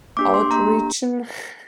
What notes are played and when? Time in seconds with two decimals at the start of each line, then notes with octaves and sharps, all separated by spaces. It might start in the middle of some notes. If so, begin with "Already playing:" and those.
0.17 A#3 D4 G4 D6
0.34 C6
0.51 A#3 D4 G4 A#5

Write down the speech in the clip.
outreachen,